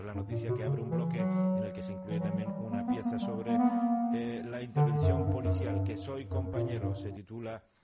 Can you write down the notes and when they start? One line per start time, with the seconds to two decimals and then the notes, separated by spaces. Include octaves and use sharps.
0.14 G2
0.31 A#2
0.49 B2
0.66 C#3
0.91 E3
1.17 F#3
2.10 E3
2.20 F#3
2.45 G3
2.72 A#3
2.87 B3
3.05 A#3
3.22 G3
3.47 A#3
3.58 B3
3.69 A#3
4.76 D3
5.02 F#2
5.27 G2
5.45 F#2
5.62 G2
6.31 F#2
6.55 A#2
6.81 G2